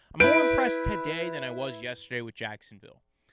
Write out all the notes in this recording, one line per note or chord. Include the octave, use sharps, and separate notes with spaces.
E4 B4 G6 D7